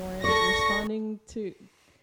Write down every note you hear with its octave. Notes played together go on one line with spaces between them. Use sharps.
A4 D5 C#6 A#6